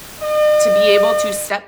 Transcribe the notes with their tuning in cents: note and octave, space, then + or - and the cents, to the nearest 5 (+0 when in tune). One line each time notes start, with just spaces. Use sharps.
D#5 -45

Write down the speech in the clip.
to be able to step